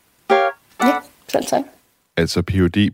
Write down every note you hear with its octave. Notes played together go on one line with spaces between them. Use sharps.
G4 A#4 C#5 F5
A4 D5 F#5 B5